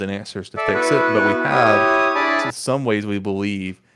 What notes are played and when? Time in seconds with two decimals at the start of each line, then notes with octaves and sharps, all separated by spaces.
0.57 A4 D5 E5
0.74 B3 E4 F#4 B4
1.51 E4 G4 C#5 D#6
2.15 D4 E4 G#4 D5 A5 B5